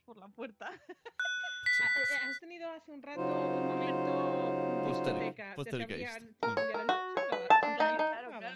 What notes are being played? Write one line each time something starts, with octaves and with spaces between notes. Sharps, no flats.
F#6
B6
C#3 F#3 D#4 F4 C5
A#4
C#5
A#4
F#4
C#5
B4
A5
D4
D#4
D#4